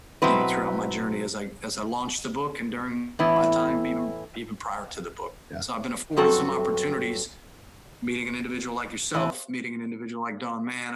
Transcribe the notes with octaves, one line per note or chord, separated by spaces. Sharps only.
B2 F#3 C4 E4 B4
A2 E3 B3 E4
G2 F#3 C4 F#4 A4
A2 E3